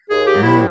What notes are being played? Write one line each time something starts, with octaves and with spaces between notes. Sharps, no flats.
D#2 G#4
G4
D#3 G3 C4 E4